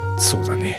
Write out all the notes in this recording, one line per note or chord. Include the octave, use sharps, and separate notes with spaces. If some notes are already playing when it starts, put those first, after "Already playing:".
Already playing: G2 A#4
F#4
F#3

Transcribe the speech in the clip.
そうだね。